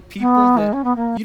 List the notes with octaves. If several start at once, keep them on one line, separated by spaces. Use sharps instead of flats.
B3
G#3
C#4
B3
A#3